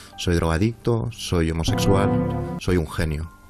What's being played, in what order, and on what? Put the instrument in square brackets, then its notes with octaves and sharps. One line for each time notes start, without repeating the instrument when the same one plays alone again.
[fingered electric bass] D1 A2 C4 [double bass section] D3 F3 B3